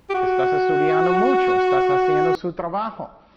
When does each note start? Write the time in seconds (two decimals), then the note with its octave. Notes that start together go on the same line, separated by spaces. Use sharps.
0.10 G4
0.14 F#4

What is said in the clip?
Estás estudiando mucho, estás haciendo su trabajo,